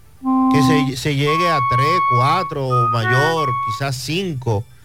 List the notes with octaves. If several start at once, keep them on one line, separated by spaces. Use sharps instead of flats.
C4
C#6
D#6
F#4
C#6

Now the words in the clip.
Que se, se llegue a tres, cuatro o mayor, quizás cinco